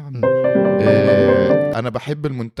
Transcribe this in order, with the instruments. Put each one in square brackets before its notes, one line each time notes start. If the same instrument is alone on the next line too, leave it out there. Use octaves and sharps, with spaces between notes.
[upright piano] C3 C5
D5
G3 A#3
D5
C3 D5
D5
G3 A#3
C5
D3 D5